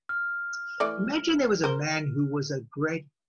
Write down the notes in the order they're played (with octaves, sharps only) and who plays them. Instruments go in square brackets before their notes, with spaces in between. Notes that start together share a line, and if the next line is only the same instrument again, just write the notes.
[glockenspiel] F6
[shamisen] E3 A3 D5
A#4 C5